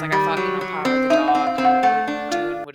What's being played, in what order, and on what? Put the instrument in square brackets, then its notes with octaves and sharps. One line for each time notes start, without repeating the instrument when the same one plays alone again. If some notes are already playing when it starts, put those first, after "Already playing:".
Already playing: [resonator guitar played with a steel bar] D#3
G3
F#3
F#3
C4
[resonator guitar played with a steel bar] D#4 [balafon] E5
[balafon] F#5
[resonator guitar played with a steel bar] C4
[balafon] F5
[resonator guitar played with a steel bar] C4
[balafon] F#5
[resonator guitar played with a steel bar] A3 [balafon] F#5
[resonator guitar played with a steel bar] D4
F4